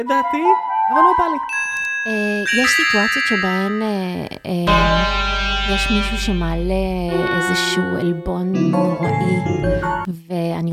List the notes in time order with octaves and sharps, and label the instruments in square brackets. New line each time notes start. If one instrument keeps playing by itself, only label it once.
[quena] B5
F5
[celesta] A5 [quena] B5
[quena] G5
[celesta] A#5 G6 [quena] C6
[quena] B5
[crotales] G#6 E7
G6 G#6 A#6 D7 F7 F#7
D#6 E6 A6 B6 C7
[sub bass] G1 [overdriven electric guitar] G3 [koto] G#3
[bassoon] F3 [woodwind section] F#4
[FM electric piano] D3 D#3 G#3 B3 D#4 E4
C5 C#5 F5 A5 B5 C#6
A2 C#3 E3 A4 G#5 C7
G2 D3 F3 D#4 F4 F#4
G#1 E3 F3 C#5 G6
A5 A#5 C#6 F6 F#6